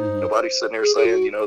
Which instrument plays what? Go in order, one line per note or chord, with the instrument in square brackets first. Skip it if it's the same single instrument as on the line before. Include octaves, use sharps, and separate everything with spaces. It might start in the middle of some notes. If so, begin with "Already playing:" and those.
Already playing: [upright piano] D#4 [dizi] C5
[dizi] G#4
G#4
F4
F#4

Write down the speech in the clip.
Nobody's sitting there saying, you know,